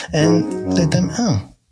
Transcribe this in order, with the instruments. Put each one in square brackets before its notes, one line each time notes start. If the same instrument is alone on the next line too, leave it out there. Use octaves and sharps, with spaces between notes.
[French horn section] G#2 [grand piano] D#4
[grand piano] F#3
[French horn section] F#2
[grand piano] D#2